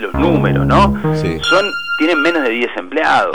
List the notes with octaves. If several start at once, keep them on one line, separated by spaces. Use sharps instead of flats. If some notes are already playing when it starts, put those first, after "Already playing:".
C#2
D#3
F6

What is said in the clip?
los números, ¿no? Son tienen menos de 10 empleados.